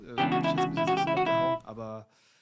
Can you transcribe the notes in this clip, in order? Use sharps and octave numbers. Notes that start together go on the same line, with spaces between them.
C#2 C#3 E3 B3 D4 G4
F#4
E4
F#4
E4
F#4
G4
E4
F#4
E4